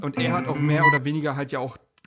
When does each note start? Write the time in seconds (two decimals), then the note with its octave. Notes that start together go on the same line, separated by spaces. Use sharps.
0.17 B2 A#3 C4
0.36 C3
0.55 D3
0.83 B5